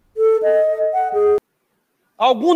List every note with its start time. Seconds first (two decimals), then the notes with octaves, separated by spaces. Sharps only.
0.17 A4
0.42 D#5
0.93 F#5
1.13 G#4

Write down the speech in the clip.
Algum